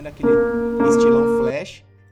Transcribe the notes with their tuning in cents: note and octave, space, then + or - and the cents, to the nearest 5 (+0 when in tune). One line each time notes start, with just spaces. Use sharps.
A#3 +5
A#3 -5